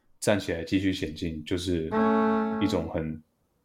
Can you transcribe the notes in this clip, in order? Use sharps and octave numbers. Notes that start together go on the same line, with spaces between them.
A3 C#4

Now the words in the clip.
站起来继续前进，就是一种很。